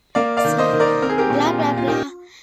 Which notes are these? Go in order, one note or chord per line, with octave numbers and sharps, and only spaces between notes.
A#3 D5 F5
D5 F5
D#3
C5 D#5
D#3
A#4 D5
C4 A#4
G#4
G4 A#4
A#2
F4
A#2
F4
A#3 D#4 G4